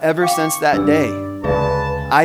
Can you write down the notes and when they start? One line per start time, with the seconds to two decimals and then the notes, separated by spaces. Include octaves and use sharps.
0.21 F5 G5 C#6 D6
0.73 G2 G3 D4 B4 D5 E6
1.44 D2 C#3 G#3 G#4 B4 D5 E5 A5